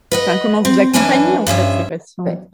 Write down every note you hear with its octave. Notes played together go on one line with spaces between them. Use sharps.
B4 D#5 F#5
C4
F#2 E3 C#4 D4 B4 G#5
G2 F3 C#4 E5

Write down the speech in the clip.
Enfin, comment vous accompagnez en fait ces patients